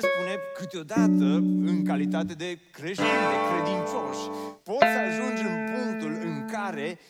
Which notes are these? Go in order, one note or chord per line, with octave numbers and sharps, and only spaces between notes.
C#5
F#3 D4
G2 A3
A3 F5